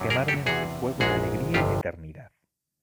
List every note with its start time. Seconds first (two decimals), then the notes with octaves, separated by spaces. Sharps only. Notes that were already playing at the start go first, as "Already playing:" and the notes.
Already playing: F#2 D3 F#3 B3
0.10 G#4 A#4
0.28 G4 A4
0.46 E2 C3 E3 F#4 G#4
1.00 A#1 G#2 E3 G#3 F#4 G#4
1.54 G1 F2 C3 F4 G4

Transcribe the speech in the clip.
quemarme en su fuego de alegría y de eternidad,